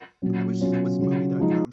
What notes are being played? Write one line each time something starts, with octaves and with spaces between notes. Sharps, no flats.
A#2 F#3 C#4
B2 F#3 C#4 F4
C#3 F#3 C#4 F4
F3 G#3 D#4